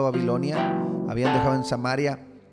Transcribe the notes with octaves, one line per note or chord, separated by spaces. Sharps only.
F3
C#2 A#2 E3 F#3 E5 G5
C4 A4 D5 F#5 G#5 A5